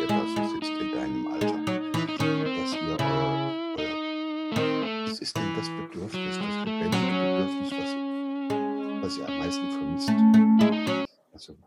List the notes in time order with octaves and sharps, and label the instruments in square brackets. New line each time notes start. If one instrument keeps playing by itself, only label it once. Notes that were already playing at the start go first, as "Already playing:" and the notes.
Already playing: [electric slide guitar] E4
[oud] G#3
G#3
[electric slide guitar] D#4
[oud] G#3
F#3
E3
[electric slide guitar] D#4
[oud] D#3 [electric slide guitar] C#4
[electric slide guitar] C4
D#4
[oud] C#3 [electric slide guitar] E4
[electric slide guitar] D#4
A3
[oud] D#3 [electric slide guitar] C4
[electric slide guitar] A3
[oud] E3
[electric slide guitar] F#3
G#3
A3
[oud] F#3 [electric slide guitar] C#4
[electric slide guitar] C4
C#4
C#4
[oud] G#3
[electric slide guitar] C#4
[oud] A3
A3
[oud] G#3 [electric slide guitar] E4
[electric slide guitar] D#4
[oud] F#3 [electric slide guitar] C#4